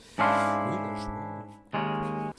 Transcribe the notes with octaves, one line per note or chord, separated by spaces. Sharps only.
G#2 C#4 D4 E4 F5 C6
D#2 G#3 A#3 C#4